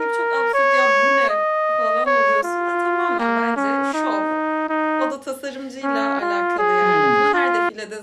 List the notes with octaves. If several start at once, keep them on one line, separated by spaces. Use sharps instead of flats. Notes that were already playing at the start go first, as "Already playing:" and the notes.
Already playing: A#4
C#5
D#5
C#5
F4
A#3
C#4
D#4
D#4
C#4
F4
G#4
F4